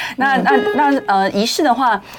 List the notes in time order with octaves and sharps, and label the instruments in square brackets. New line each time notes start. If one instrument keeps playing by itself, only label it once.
[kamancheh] G#4